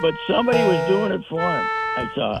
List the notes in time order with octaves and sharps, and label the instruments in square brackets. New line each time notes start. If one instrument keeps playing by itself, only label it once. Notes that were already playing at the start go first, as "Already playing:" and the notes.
Already playing: [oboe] A#4
[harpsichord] E3
[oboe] A4